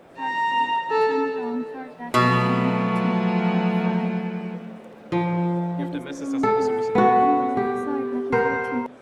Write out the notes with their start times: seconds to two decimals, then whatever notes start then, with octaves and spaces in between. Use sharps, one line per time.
0.19 A#5
0.90 A4
2.14 B2 F3 F#3 A3
5.12 F3
6.43 A4
6.95 B3 F#4
7.57 G4
8.32 B3 A#4 C5